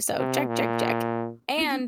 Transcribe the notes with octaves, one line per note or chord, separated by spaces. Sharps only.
C3
A#2